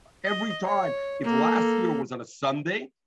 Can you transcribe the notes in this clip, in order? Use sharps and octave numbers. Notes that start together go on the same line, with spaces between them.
D#5
C#5
A#3 A4